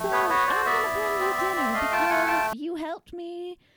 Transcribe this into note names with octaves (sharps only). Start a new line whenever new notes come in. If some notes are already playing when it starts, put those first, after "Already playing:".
Already playing: A3
B3 B4 C#5
F#4 B4 C#5
F#4 C5 D5
B3 D5 E5
E4
B3
C4
C4
C4
A3 D#5 F5
F4 G5 A5
A3 F#5 G#5
F4 G5 A5